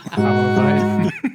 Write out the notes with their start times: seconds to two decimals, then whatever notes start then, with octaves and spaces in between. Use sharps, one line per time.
0.17 G#2 F#4
0.56 G#2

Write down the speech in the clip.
aber weil